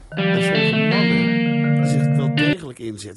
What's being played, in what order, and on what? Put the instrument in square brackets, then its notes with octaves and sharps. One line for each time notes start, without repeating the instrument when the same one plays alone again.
[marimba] D#3
[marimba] F3 [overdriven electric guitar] G3
[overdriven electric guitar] G3
[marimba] D3
[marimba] D#3 [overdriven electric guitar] A3
[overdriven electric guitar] A3
[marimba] D#3
[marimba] F3 [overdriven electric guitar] A#3
[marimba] G3
D#3
D3
D3
C3
D3
D3
D#3
D3
[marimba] D#3 [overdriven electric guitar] D4